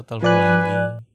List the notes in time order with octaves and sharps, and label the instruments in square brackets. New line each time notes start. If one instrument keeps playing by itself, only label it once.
[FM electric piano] F3 D5 F#6 [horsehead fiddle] B4 G#5